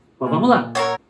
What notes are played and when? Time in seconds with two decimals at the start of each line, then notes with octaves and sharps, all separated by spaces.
0.26 A#2
0.75 A#4 C5 C#5 F#5 E6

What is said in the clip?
Mas vamos lá.